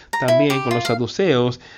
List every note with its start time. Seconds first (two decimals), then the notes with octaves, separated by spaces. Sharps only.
0.13 A#5
0.28 E4
0.50 G4
0.71 F4
0.85 F5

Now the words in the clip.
también con los saduceos